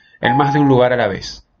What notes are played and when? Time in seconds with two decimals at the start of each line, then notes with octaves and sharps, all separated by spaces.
0.24 G#5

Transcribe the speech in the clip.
en más de un lugar a la vez.